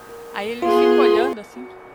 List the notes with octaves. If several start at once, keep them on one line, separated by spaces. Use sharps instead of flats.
B3 F4 G#4 C6